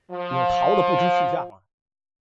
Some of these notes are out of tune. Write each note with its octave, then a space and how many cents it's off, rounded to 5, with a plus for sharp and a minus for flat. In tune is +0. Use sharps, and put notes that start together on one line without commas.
F3 +20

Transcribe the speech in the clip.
已经逃得不知去向了。